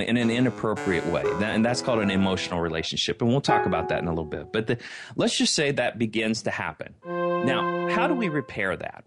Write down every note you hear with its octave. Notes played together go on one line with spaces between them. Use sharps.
G#2
D3 C#5 G5
G#2 C#4 G#4 B4 C5
E2
E5 F5 G5
F#4 G#4 F#5 G#5
F3 C5